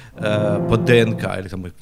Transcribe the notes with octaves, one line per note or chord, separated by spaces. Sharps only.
A2 C3 E3 F3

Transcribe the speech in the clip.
э, по ДНК, или там,